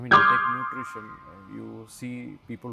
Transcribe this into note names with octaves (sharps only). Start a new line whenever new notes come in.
C6 D6 D#6 F6 G6 G#6